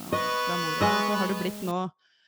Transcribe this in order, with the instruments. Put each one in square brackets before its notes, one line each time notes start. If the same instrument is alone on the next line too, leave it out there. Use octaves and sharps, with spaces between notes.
[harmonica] B3 B4 C#6 [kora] D#5
[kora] G#3 D#5 E5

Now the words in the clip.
fra, Moria. Og så har det blitt nå,